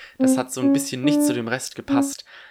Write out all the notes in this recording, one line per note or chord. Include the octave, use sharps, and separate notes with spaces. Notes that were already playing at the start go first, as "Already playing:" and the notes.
C4
C#4
D4
C#4